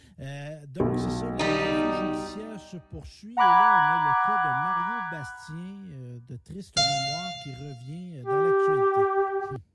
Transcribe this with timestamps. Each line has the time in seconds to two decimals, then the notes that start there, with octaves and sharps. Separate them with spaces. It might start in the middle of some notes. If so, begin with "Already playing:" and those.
0.80 B1
1.39 G3 D#4
3.37 F#5 A#5 B5 D6 F#6 G#6
6.77 F5
8.26 G4